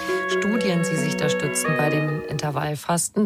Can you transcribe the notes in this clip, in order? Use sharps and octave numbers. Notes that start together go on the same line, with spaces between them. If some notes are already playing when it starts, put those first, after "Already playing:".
Already playing: F#3 C#5
F#4
F#4
B4
B4
B3
B4
F#4
A#4 D#5
D#4
A#4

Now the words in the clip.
Studien Sie sich da stützen bei dem Intervallfasten.